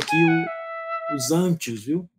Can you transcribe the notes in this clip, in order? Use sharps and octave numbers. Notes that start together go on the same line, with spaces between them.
G#5
F#5
E5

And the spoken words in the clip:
aqui o, os antes, viu?